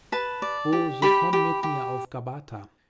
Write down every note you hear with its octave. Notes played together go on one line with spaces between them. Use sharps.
B4 A5
D5
G4
G4 B5
G4
G4